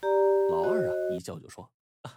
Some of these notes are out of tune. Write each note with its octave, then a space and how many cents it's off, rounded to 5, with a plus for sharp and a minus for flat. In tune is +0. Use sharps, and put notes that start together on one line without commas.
G4 +0 D5 -5 A#5 +0
F#4 +0 C5 +45 D#5 +0